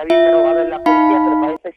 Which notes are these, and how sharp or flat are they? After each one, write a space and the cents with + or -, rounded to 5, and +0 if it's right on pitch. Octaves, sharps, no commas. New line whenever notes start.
F4 -15 E5 +0
D#4 +0 F5 +0 B5 +0